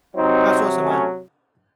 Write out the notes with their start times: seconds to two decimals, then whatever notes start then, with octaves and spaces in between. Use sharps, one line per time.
0.16 C3 F#3 C4 D#4
0.83 A3 C#4